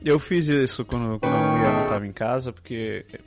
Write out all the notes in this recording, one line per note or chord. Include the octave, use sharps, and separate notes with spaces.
D#3 C#4 B4 G5 C#6
B2 G#4 A4 E5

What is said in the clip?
Eu fiz isso quando, quando a mulher não tava em casa, porque.